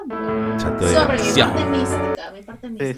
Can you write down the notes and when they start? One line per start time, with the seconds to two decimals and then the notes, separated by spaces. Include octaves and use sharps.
0.10 A3 E4
0.28 A2
0.46 A3 E4
0.64 B1
0.82 A2 E3 B3
1.00 B1
1.18 A2 E3 B3
1.36 F#2
1.54 F#3 D4 A4 D5
1.72 F#2
1.90 F#3 D4 A4 D5